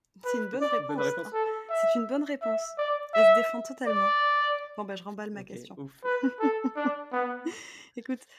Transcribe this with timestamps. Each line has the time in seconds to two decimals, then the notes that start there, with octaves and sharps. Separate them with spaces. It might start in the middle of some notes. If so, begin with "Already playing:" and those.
0.25 B4
0.61 D5
0.97 B4
1.33 A4
1.69 E5
2.42 E5
2.78 D5
3.14 E5
3.86 D5
6.04 B4
6.40 A4
6.76 D4
7.12 B3